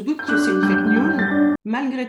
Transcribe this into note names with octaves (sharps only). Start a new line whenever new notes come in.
G6
D4 F#6
G3 G6
G3 G6
A6
D4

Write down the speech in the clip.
doute que c'est une fake news, malgré